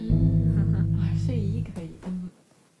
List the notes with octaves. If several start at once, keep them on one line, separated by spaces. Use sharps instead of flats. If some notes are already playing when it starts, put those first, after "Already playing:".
G#1 E3